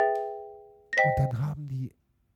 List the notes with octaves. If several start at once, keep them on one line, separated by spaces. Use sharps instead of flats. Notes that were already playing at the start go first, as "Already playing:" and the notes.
Already playing: G#4 B4 E5 G5 A6
A#6
C5 D#5 G5 B6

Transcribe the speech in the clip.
Und dann haben die